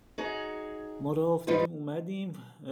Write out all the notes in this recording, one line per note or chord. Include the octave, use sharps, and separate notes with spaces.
D#4 F#4 G#4 C#5
G#2 G3 D#4 F4 G4 B4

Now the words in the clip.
ما راه افتادیم اومدیم.